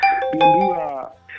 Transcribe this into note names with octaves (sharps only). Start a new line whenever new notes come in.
G5
C5
C5 G#5
G5